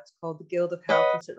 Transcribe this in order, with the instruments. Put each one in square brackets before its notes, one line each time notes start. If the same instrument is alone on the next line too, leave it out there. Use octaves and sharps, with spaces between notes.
[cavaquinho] B4 D#5 F#5 [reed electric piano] C#5